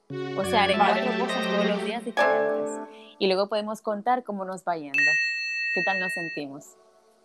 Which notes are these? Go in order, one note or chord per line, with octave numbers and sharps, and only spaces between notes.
C#3 F#4
F#2 D5 G#6
F#3 A3 G4 E5 A5
C5 D#5 A#6
C3 A3 C4 D4 D5 G#5
A#6 E7